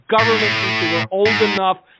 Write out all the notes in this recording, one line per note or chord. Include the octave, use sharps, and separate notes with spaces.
A2
G#2
A2
G#2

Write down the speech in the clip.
government since they were old enough